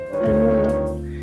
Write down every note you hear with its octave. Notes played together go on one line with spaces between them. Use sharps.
G2 D#3 C#5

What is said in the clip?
al mundo,